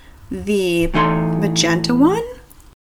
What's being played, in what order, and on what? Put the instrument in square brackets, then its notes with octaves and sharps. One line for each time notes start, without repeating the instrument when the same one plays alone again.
[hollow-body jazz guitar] A2 E3 D#4 A4 C6